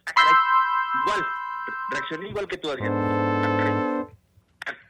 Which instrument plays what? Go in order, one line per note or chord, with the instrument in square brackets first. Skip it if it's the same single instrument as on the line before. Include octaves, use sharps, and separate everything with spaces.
[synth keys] B5 C6 E6 G6
[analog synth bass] G#2 [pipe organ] B3 D4 C5 [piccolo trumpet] A4